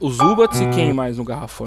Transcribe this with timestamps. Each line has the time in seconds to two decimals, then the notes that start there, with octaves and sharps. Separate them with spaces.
0.20 G#5 D6
0.52 B2